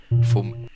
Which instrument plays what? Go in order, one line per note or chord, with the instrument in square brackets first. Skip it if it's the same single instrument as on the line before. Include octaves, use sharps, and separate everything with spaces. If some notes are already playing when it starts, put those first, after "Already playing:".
[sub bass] A#2